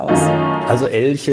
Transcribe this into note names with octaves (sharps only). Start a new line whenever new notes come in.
F#2 D#3 F#3 A3 D#4 F4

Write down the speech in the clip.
aus? Also Elche,